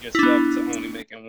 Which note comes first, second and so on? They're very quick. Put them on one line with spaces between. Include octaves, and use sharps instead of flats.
E4 D4 B3